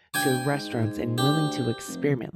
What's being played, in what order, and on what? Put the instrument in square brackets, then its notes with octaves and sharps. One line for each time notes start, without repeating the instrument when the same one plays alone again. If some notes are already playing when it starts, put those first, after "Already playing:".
[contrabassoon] D2 [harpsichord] G5 G#5 D6
[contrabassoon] G#2
[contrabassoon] D2 [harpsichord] G4
[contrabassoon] F1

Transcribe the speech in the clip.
to restaurants and willing to experiment.